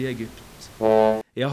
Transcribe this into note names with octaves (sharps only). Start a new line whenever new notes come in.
A2